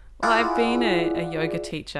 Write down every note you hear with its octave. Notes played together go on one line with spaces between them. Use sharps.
E4 F4 G#4 D5 E5 F#5